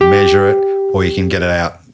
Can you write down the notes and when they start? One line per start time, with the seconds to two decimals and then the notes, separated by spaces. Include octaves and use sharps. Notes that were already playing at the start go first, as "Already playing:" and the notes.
0.01 G4 G5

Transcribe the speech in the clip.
measure it, or you can get it out